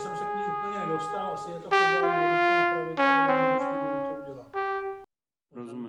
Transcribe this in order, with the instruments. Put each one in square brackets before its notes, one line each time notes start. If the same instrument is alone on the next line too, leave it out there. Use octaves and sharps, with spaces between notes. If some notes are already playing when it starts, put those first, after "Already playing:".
Already playing: [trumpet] G#4
G4
F4
C#4
C4
C#4
G4